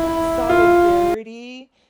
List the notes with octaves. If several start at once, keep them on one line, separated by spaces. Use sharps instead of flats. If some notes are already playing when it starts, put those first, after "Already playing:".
Already playing: E4
F4